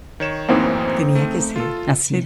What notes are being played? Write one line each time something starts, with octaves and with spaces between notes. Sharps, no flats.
D#3 C#5 E7
F#2 A2 E3 A#3 C4 D#4
A3
F4 A4